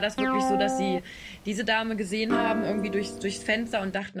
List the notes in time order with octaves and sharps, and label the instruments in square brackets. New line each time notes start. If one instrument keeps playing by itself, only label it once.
[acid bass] C4
[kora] G2 A#3 E4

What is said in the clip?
das wirklich so, dass Sie diese Dame gesehen haben, irgendwie durchs, durchs Fenster und dachten,